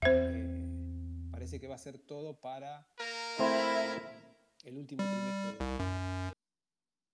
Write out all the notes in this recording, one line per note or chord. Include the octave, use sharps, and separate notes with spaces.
E2 C4 C5 E5
A#3 A#4
A3 C4 E4 C5
G3
C2
F#2